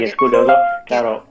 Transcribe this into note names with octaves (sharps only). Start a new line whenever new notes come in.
C#6
C5
F5